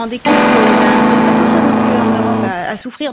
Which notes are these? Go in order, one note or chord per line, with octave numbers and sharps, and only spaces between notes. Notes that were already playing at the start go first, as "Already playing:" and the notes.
A2 B3 D4